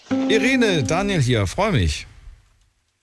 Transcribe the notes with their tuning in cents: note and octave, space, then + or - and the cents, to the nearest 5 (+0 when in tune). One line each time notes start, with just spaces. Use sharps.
C4 +25